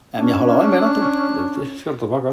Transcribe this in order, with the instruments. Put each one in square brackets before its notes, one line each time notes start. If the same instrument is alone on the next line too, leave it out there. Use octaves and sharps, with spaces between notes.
[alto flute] C#4 [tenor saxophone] D4